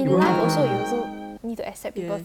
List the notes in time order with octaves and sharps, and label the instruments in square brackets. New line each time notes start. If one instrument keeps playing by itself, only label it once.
[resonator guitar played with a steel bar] F#3 A#4 [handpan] G#3 C4 D#4 [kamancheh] G5